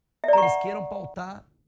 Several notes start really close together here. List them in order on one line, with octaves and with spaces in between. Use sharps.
E5 D5 A#5 C#6 F#5